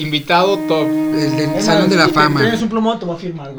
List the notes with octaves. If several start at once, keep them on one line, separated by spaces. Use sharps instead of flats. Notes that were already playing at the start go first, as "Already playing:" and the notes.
D#3 D#4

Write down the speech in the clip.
Invitado top. El del Es Salón más, de la si Fama. Tienes un plumón, te voy a firmar, güey.